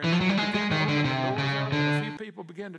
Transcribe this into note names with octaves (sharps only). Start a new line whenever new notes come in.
E3
F3
F#3
G3
G#3
G#3
D#3
D3
C3
C#3
D3